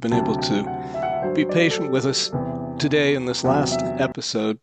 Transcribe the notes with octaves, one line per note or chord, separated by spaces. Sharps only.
D2 C3 F#3 A5
G5
F#5
E5
F#5
E5
G2 F#3 C5
D5
A4
G4
E2 C3 E3
E2 C3 F#3 F#5
E5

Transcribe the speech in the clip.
been able to be patient with us today in this last episode